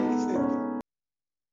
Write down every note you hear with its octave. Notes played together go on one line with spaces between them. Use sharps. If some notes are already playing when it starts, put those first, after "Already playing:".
Already playing: G#3 B3 D#4 A4 B4
C#4